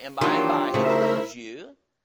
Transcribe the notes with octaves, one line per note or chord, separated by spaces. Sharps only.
D#3 E3 F#3 A#3 D4 F4 G4
C#3 A3 D#4 E4 A#4 C5 E5